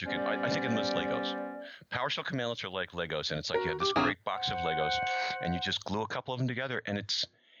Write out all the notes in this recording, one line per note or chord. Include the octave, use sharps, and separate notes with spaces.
G3 B3 C#4 G4 C5 D5
F#4 A#4
G4 D6
A#1 F#3 A#3 C4 G#4
C5 F#5